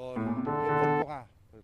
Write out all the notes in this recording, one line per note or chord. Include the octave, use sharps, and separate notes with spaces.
A2
A#2
C3
D3 A4
D3
D3